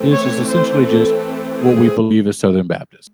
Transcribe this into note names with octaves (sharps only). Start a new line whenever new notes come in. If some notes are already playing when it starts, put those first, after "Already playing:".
Already playing: E3 A3 C4
C#5
C5
A4
G#4